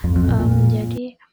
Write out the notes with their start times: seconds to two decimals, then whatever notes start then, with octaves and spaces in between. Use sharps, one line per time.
0.04 F2
0.16 F2
0.27 A#2
0.39 A#2